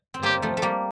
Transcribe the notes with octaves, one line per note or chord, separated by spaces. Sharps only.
C4
G3 A#3 G4
F3 A3
A3
G3 A#3